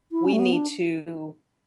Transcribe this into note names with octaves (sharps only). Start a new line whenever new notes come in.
E4
C#4
A3
B3
D4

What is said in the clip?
we need to